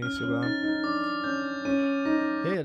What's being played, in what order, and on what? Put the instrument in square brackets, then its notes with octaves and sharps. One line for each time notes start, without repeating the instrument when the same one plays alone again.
[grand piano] C#4 [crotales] F6
[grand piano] C#4
[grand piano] D#4 [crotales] A6
[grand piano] D#4
[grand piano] D4 [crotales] D6
[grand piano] C#4 [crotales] G6
[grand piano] C#4 [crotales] D#7
[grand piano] D#4 [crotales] A#6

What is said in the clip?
nicht sogar? Ja, ja,